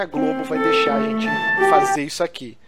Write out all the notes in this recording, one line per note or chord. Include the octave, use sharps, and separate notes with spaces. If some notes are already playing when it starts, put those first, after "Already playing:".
C4
A4
A3
A5
G4